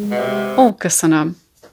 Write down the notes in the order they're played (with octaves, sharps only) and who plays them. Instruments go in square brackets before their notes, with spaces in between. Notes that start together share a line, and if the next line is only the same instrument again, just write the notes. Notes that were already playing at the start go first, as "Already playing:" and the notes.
Already playing: [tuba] G#3
[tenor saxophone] B2
C3